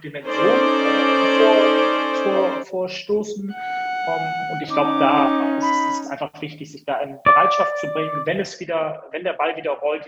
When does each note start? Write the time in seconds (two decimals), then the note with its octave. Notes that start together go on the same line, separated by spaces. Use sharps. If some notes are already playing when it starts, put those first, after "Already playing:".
0.25 C#4 D#4 A4 C5 D5
3.54 F#5
4.70 C#4 D#4 D6
5.62 B5
7.26 D5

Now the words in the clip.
Dimensionen äh, vor, vor, vorstoßen. Um, und ich glaube, da ist es einfach wichtig, sich da in Bereitschaft zu bringen, wenn es wieder, wenn der Ball wieder rollt.